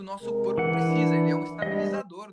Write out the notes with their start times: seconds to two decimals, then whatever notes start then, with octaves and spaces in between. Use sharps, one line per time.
0.22 C3 G#3 A#4
0.58 E3 F#5
0.86 D4 B4
1.62 G3 G#3 D4 D#5